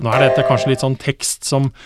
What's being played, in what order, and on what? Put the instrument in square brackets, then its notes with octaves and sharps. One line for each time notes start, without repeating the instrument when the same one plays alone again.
[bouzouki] A#2 G4 [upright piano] C5 [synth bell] D#5 [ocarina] E5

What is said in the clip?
Nå er dette kanskje litt sånn tekst som,